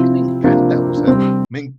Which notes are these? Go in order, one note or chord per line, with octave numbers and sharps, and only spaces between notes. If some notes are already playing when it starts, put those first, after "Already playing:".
Already playing: C3 F3 C4 E4
C3 F3 A#3 D4
D4
C3 G3 C4